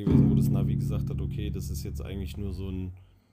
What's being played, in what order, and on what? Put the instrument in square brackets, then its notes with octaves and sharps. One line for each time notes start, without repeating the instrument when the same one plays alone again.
[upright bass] D1 C#2